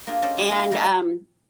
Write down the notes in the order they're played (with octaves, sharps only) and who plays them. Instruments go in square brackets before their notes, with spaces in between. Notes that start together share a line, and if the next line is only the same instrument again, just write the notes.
[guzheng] A#3 D4 F4 G4 G#4
C#4 A4 C5 D5 D#5
G#4 C5 C#5 F#5
A#3 D4 E4 A#4 F5 C6
G3 G#3 A#3 E4 F#4 G4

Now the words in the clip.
And um,